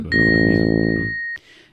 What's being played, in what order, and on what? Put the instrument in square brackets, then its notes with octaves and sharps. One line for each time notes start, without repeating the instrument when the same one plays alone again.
[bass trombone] A1 [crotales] A#6